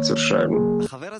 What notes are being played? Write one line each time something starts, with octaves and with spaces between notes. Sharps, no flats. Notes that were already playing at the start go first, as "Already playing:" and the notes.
Already playing: D#3 A#3 C#5
C#3 F#3 A#3 G#4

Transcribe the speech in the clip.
zu schreiben.